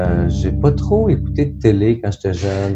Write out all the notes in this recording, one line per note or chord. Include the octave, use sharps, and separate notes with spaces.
C#2 G2